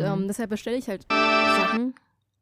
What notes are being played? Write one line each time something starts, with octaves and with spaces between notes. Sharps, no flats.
A3 D4 G4 E5 D6 E6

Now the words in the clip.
ähm, deshalb bestelle ich halt Sachen.